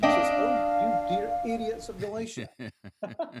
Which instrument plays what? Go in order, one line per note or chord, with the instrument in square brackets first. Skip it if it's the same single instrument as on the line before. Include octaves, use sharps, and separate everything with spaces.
[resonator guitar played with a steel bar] D4 D#5 G5 [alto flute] F5